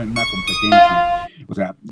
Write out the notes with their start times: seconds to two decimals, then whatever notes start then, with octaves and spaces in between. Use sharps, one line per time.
0.16 C#6
0.47 D#6
0.72 F4